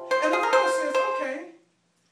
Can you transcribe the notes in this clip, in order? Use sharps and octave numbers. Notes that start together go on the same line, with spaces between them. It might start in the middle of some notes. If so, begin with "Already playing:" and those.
Already playing: C3 F3
C5
G#4
A#4
C5
C5